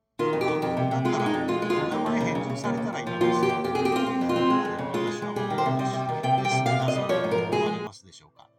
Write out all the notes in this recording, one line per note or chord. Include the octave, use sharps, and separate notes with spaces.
D#3 F4
F2
G4
D#3
F2 G4
C3
C3
G#3 F4
G#3
D#4
F2
G#3 F4
G#3
F4
F2
D#2 D#4
D#2
C#3
C#3
C#3
D#2
D#2
D#2
F3
D#2 F4
D#2
G4
D#2
F2 G4
G#4
C4
G4
C4 F4
C4
F2
F4
C4
G#3
F2
C#3
G#3 F4
G#3
G#3
G3 G#4
D#3
C5
C3
G3 D#5
C3
D#3
C3 G5
G3
G5
C3
C3 F5
C3 F5
D#5
G3
F3 C#5
G#2
A#4
F3
G#3 G#4
G#3